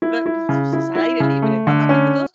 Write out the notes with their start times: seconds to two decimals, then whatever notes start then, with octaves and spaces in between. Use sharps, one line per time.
0.02 E4
0.26 E4
0.49 C#3
0.73 E4
0.96 E4
1.20 C#3
1.42 A3
1.67 D3
1.89 C#4